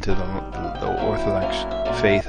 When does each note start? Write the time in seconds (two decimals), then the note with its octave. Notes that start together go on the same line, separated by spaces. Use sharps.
0.09 G#2 D#3 G3 G5
0.52 G#2 D#3 G3 F#5
0.64 F5
0.75 G5
0.86 F#5
0.97 D3 F#3 A#3 C#4 E4 G5
1.19 G5
1.41 D3 F#3 A#3 C#4 E4
1.71 E5
1.85 A#2 F#3 A3 C#4 D5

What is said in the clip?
to the, the Orthodox faith